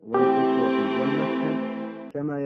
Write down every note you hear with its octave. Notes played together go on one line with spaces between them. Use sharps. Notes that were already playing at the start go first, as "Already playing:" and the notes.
E3 A3 C4 G4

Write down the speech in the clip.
والكسوة والمسكن كما